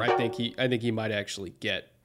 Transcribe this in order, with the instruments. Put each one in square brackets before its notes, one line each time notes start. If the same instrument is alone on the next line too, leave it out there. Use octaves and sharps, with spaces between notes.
[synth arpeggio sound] F#4 A#4 C#5 D5 G5